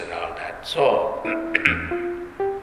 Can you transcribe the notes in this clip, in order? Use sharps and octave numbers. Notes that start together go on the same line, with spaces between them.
E4
E2
F4
G4